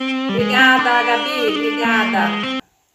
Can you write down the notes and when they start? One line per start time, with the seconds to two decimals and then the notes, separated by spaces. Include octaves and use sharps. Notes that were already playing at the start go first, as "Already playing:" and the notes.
Already playing: C4
0.29 G3
0.39 G#3
0.59 C4
0.79 D4
1.48 D#4
1.56 D4
1.85 A#3
2.14 G#3
2.43 C4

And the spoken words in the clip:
Obrigada, Gabi, obrigada.